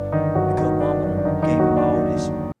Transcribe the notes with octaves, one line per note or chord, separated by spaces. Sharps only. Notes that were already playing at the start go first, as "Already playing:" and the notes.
Already playing: G1 D4
D3 D#3 D#4
G1 F#3 F#4
G1 D#3 D#4
D3 D4
F#2 D4
D4
D3 D#3 D#4
D#3 D#4
D#2
F#3 F#4
D#2
D4
F#3
D3